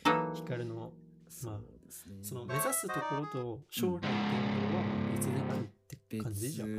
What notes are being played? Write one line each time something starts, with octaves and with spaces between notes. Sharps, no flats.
E3 F#3 A#3 D#4 A4
A3 C5 C#5 C#6
E5
F#4 C5 D#5
D#4 D5
G#4
C#2 G#2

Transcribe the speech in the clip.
ヒカルの、まあそうですね。その目指すところと将来の展望はまあ別であるって感じでじゃん。